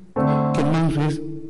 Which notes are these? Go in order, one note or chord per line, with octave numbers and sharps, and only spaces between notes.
D3 A3 C4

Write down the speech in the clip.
que manso es